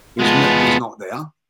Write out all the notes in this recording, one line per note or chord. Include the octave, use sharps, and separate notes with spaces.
G#3 B3 F4 A5